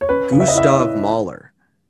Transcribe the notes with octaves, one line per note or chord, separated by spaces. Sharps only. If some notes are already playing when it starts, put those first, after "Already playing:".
C#5
C#4 B4
C#3
E5
D#5
E4 E5
C#5
E4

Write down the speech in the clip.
Gustav Mahler,